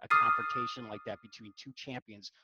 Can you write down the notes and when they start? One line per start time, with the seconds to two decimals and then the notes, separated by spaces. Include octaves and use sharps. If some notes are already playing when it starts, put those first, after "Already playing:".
0.10 D6 D#6 F6 A6 C7 D#7